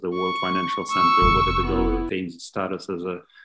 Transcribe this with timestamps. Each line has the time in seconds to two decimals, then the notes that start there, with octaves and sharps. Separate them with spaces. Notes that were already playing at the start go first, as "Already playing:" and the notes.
0.14 C#6
0.90 C#6 E6
1.22 F1
1.63 B3 E4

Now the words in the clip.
the world financial center, or whether the dollar retains its status as a